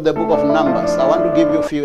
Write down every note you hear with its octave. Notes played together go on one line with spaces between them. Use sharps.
A3 A4
D4
E4
F3 F4
D4
E4
D4
D4
D4